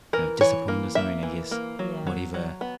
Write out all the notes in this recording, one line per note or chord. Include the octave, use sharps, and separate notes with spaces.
E3 A#4
E3 C#5
A#3
A#3 E5
E3
A#3
F#3
F#3
F#3
B3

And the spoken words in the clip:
you know, disappointed or something. I guess Yeah. whatever